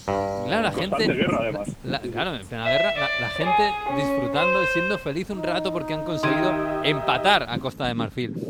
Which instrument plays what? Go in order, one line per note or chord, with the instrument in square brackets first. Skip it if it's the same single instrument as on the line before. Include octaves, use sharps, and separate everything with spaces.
[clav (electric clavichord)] G2
[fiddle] E5
D5
G#4
C#4
C5
[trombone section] D#4
[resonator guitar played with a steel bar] D#3 [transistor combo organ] G4 D#5 E5 [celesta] C6 G#6 D#7